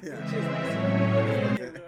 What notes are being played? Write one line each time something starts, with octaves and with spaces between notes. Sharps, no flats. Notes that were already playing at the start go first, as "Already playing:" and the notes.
C#3 E3 G#3 C4 E5
A2 F#3 A3 C#4 C#5
B2 G#3 C4 C5